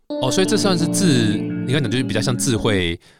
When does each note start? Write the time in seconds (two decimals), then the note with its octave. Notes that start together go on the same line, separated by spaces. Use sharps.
0.10 D4
0.28 A#2
0.45 A3
0.62 F3
0.80 D4
0.98 A#2
1.15 A3
1.32 F3
1.50 A2
1.68 A2
1.85 C#4
2.03 G3
2.20 A2
2.38 A2
2.55 C#4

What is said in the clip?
哦，所以这算是智，你刚讲就是比较像智慧